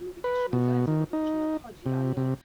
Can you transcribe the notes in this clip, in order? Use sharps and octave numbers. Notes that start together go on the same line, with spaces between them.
B4
B2
D#3
D#4
C3
C3